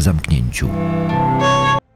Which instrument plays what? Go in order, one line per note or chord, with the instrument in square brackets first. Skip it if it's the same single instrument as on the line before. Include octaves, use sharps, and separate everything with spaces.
[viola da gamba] G2 E3
[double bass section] C3 [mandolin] D4
[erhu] C#5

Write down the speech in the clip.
zamknięciu.